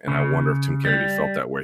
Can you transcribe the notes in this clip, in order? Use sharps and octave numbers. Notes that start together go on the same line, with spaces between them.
C#3
G3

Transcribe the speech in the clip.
And I wonder if Tim Kennedy felt that way.